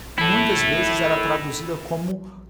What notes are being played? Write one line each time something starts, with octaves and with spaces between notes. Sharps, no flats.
E4 A4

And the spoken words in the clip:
muitas vezes era traduzida como